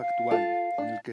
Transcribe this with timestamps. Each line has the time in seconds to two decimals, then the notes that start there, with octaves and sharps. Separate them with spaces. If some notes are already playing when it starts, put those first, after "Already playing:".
Already playing: F5
0.31 F4 A4
0.78 D4